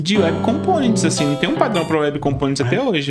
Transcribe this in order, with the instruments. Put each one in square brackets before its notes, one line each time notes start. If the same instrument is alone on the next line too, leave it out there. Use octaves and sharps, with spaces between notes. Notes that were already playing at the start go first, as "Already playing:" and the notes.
[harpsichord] G2 [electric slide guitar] C#3 G3 A3
[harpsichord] B1
C4 E4 E5
[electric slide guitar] C#3 F#3 G#4
[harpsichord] A#5 D6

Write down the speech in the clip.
De web components, assim, não tem um padrão para web components até hoje.